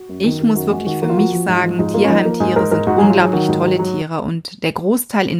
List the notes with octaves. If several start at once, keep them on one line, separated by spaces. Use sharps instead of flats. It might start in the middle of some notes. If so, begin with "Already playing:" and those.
Already playing: F#4
F#2
D#3
D#3
F#2 F#4
G#3 F#4
D#3 F#4
A#3 F#4
F4
F3 F#4
F3
G#2
F3
G#2
A#3 F4
C#4
F3 D#4
A#3
G#2 G#4
G#2 A#4
G#2 A#4
G#2 F#4
F#3 G#4
F4
F#3 G#4
D#3 F#4
G#2
F#3
F#3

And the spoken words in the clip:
ich muss wirklich für mich sagen, Tierheimtiere sind unglaublich tolle Tiere und der Großteil in